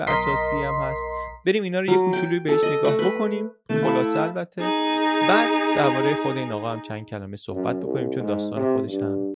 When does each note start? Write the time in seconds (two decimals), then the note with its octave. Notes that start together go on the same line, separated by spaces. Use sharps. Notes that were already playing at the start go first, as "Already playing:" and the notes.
0.07 B1 A#4 D#5 C6 B6 C7
1.88 F#3
2.13 G5
2.48 A4
2.63 D#5
2.84 A3
2.99 B4
3.70 C3 D#3 A3 A#3
3.83 E4 F5 A5
4.60 D#4 G#4
7.50 F#2
7.82 C2
8.20 G#2
8.56 C3
8.87 G2